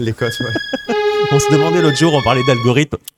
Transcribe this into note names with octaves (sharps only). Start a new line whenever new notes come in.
G#6
G#4
A6
C#6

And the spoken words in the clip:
Les cotes, ouais. on se demandait l'autre jour, on parlait d'algorithme.